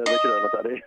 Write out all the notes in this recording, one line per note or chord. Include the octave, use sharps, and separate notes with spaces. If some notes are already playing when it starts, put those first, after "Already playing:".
D#5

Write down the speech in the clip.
över krönet där. Det,